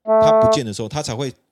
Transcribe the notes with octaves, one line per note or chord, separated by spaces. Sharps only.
A3